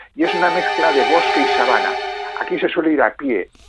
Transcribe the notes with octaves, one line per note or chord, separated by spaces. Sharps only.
G4 G#4 D#5 F#5 G5 A5